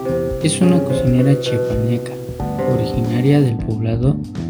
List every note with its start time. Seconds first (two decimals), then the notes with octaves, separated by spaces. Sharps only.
0.05 C3
0.61 C#3
0.90 C3
1.18 B2
1.46 B2
2.59 C3